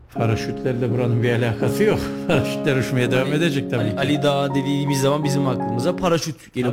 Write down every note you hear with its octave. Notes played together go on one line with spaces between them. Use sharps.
C#3 G#3 F5
C#3 G#3
C#3 G#3
C#3 G#3 D#5
C#3 F#3
C#3 F#3 D#5
F5
C#3 F#3 A#5
A#5
C#3 F#3 G#5
G#5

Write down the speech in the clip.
Paraşütlerle buranın bir alakası yok. Paraşütler uçmaya devam edecek tabii Ali, ki. Ali Dağı dediğimiz zaman bizim aklımıza paraşüt geliyor.